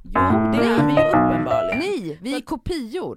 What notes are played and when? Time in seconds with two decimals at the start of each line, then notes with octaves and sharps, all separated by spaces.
0.15 F#2
0.30 A2
0.57 A#3
0.78 D3
0.97 D#5
1.13 B1
1.51 E5
1.72 D7